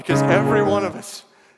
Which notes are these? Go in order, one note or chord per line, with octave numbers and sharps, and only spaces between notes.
C#3 G#3 D#4 G#4
A#2
A#3 D#4 G#4
G#2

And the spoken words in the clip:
Because every one of us